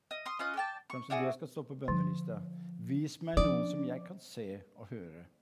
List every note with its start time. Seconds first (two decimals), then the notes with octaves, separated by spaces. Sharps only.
0.11 D#5
0.26 C6 D#6
0.39 C#4 F4 D#5 F#6
0.56 D5 G5 A5
0.90 C#6
1.10 D4 E4 F#4 G#4
1.88 D3 F3
3.37 F3 C#4 D4 D5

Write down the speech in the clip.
Kanskje det skal stå på bønnelista. Vis meg noen som jeg kan se og høre,